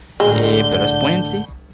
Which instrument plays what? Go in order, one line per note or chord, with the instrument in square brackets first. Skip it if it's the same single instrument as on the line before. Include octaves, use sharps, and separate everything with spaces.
[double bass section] A2 [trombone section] D3 [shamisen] G#3 [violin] G6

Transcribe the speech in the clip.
Eh, pero es puente.